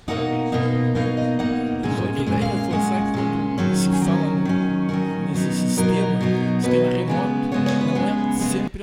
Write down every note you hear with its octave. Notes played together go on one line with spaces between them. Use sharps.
B2 A#3 D#4 F#5
B2 A#3 D#4
B2 A#3 D#4 F5
D#5
B2 A#3 D#4 F#5
A#2 G#3 C#4
A#2 G#3 C#4
F5
F5
A#2 G#3 C#4 F#5
A#2 G#3 C#4
D#3 F#3 C#4
G#4
D#3 F#3 C#4 A#4
D#3 F#3 C#4
D#3 F#3 C#4 A#4
B2 F#3 B3 D#4
B2 F#3 B3 D#4 A#4
B2 F#3 B3 D#4
B2 F#3 B3 D#4 B4
C#3 G#3 B3
C#3 G#3 B3 C#5
C#5
B4
C#3 G#3 B3
C#3 G#3 B3 G#4